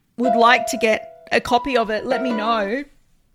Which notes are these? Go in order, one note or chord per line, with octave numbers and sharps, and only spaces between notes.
B4 E5 F5
B5
A#4 E5 F#5
D4 B4